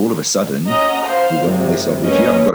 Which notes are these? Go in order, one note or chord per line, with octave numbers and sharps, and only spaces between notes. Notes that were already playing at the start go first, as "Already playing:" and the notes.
C#4 F#4 D#5 A#5
C5 F5
G#1 F#2 C3
A#3 C#4 B4 C#5 D#5